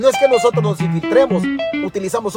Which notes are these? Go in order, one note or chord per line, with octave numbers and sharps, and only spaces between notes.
G5
F5
D#3
E3
E4
F#3
C#4
E5
D4